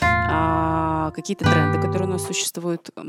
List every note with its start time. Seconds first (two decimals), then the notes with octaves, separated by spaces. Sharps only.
0.02 E1 A2 F4
1.44 G2 D#3 A#3 G4 B4